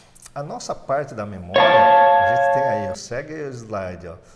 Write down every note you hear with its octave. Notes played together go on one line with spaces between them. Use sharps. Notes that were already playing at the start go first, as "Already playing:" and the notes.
C#5 F5 A5